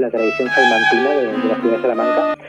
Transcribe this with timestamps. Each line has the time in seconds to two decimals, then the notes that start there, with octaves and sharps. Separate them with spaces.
0.18 E5
0.49 G5 G#5
0.94 G4
1.31 B3 C4
1.62 F4
1.96 D4 D#5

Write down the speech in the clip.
la tradición salmantina de, de la ciudad de Salamanca